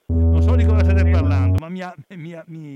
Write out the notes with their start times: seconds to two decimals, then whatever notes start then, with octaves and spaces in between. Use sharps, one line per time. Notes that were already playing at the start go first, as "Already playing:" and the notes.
0.09 E2
1.17 F#2